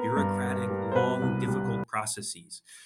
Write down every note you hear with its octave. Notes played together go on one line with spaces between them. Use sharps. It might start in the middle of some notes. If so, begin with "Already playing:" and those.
Already playing: B3 A#4
G2
A#3
G3
C5
B2 B4
C2
G3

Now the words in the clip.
bureaucratic, long, difficult processes.